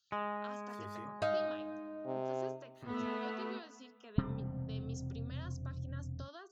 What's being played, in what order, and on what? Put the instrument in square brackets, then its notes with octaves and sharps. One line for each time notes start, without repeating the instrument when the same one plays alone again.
[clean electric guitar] G#3
[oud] D#4 F5
[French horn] C3
[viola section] A3 B3
[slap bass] E1 C3 G3 C4